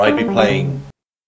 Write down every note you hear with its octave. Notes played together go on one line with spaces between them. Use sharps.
D4
A#3
G3
G3
C#3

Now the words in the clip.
I'd be playing